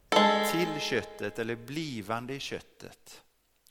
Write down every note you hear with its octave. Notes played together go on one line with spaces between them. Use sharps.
G#3 A4